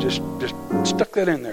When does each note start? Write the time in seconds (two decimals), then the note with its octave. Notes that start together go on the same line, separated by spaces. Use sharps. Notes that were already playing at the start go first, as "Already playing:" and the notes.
Already playing: G#1 F#2 D#3 A#3 C#4
0.70 G#2 F#3 C#4 F4